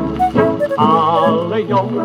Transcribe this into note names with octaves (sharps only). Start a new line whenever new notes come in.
F#5
E5
D5
C#5
A4
A4
D5
C#5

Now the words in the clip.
Alle jongen.